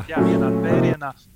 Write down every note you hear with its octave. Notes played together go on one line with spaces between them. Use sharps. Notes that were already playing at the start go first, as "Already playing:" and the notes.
A#2 F#3 A3 C#4
C3 F3 A#3 D#4